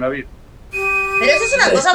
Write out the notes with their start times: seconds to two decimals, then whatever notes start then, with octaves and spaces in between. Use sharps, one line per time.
0.73 G4 D#7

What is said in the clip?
la vida. Pero eso es una cosa